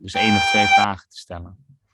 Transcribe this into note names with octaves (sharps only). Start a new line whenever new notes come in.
G5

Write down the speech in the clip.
Dus één of twee vragen te stellen.